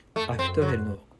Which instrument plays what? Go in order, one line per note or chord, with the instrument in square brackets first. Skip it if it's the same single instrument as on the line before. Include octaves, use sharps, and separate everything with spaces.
[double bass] F#2 [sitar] A3
[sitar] C4
F#3